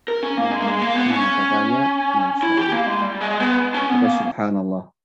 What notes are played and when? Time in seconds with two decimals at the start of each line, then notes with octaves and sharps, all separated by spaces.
0.08 A#4
0.23 C#4
0.37 A#3
0.52 G#3
0.62 A#3
0.67 G#3
0.81 A#3
0.96 B3
1.10 C#4
2.43 E4
2.57 G4
2.72 A#3
2.86 G#3
3.01 G3
3.21 G#3
3.40 B3
3.74 C#4
3.89 B3
4.04 A#3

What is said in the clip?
uh, mengatakannya Masya Allah atau Subhanallah